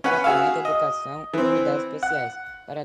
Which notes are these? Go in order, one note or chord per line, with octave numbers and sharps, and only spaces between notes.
C#4 B4 F#5
F#4 G#4 E5 F5
D#5
E3 C4
F#5